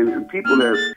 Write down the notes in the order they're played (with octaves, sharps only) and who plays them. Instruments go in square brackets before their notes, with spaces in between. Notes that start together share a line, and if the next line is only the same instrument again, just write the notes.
[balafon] D5 F#5
[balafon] A#3 E4 [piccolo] F6
[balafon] D#5 F#5 [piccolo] F#7
[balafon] G#4 A4 D5 [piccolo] A6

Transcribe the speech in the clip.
And, and people have,